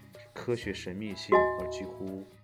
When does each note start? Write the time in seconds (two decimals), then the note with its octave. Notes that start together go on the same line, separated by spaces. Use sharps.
1.32 F#4 D#5 G#5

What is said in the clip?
科学神秘性而几乎